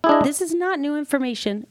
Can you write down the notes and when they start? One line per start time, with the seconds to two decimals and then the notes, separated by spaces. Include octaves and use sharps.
0.04 E4
0.06 G#4
0.09 D4
0.12 D#5